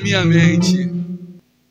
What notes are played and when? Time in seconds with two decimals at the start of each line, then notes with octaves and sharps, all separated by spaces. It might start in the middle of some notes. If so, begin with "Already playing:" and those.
0.24 E3
0.43 F3
0.63 F#3
0.82 F3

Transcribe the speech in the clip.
minha mente.